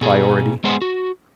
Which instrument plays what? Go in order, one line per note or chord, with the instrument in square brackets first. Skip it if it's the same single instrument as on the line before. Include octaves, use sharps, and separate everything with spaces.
[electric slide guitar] B2 G#4
G#3 B3 G#4 C5 F#5
F#4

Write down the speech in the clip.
priority.